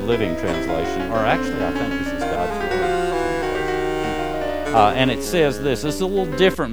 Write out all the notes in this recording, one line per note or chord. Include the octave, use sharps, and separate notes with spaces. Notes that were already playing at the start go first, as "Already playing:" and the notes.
Already playing: C3 B3
E4
D#4
E4
C#3
C3 E4
C#3 F4
C#3 F#4
D3 C#4
C4
C4
C4
C#4
C#4
C#4
D4
D#3 F4
A3
G#3
G4
F#3 F#4
F3 F4
E3
D#3 F#4
G4
F#4
F#4
F4
D#4
D4
D#4
D3
C#3
C3
C#3
G#2
G2 D4
B3
C4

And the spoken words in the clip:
Living Translation, or actually, I think this is God's Word translation. Hmm. Uh, and it says this. It's a little different,